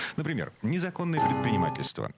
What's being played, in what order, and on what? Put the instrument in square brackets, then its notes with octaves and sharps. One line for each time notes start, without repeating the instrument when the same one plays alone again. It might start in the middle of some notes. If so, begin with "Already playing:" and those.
[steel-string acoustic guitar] G2 C3 G#4 [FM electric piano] A5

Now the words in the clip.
Например, незаконное предпринимательство предпринимательства.